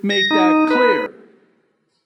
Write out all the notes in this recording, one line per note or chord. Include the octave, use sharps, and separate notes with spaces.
A#6
D#4
B4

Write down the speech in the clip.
make that clear.